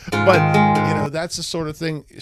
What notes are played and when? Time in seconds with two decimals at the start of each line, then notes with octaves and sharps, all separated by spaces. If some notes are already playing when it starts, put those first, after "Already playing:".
0.12 G#2 F4
0.33 D#3
0.54 G#3
0.75 G#2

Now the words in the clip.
but you know, that's the sort of thing.